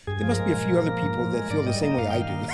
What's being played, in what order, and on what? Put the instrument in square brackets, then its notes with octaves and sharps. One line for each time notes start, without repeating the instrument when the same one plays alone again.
[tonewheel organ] G2 G#4
F3
A#4
G#3
A#2
F3
A#3
G#2
F3
G#3
G#2 D5
G3 D#5
A#3 D#5
G2 F5
D#3 G5
F5
A#3